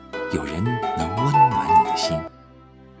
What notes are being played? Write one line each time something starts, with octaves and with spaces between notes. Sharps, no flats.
D#4 B4
D#4
E4
A4
A4 F#5
E4 G#5
E4 B5
B4 A5
C#4 B5
G#4 A5
E4 F#5
E4 E5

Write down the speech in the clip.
有人能温暖你的心。